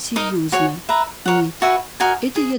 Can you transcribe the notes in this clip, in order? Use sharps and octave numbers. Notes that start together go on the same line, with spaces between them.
D#4 A#4 D#5
F#4 C#5 G#5
B4 E5 A#5
A#4 C#5 F#5
F#4 B4 E5 G#5
F#4 A#4 D#5 G#5
G#4